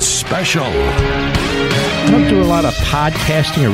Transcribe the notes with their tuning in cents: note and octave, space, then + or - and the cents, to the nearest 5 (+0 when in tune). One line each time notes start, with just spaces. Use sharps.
G4 -35
G#4 -10
D4 -15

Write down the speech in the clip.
Special. I don't do a lot of podcasting,